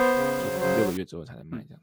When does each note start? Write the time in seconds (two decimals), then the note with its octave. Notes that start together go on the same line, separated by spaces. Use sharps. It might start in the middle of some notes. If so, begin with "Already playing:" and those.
Already playing: B3 C5
0.16 C#3
0.37 F#3
0.60 C#3 C5